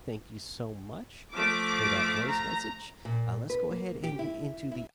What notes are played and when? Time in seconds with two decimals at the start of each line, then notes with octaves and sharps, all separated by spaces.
1.33 F3 A3 D6
2.27 A#5
3.05 A#2
3.50 B4
3.71 A#3
4.03 G4
4.19 E4
4.71 E4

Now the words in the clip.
Thank you so much for that voice message. Uh, let's go ahead and get into the